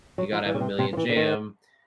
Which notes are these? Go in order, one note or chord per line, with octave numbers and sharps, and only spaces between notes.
F#3
F3
E3
C#3
C3
C3
F3
E3
D3
D#3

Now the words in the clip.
you got to have a million jam.